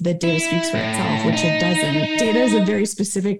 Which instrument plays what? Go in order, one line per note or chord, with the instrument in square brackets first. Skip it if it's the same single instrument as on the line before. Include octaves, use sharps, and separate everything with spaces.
[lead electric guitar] E4
A2
D#4